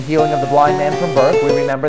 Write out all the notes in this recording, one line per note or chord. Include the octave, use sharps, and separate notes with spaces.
C#3 F4
C#3
F#3 F#4
C#3 G4
C#3 G#4
A4
C#3
B4